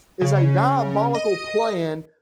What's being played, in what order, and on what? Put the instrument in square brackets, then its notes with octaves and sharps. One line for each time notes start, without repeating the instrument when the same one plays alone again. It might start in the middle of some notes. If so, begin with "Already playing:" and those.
[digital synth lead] C#3
D#5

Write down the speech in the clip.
is a diabolical plan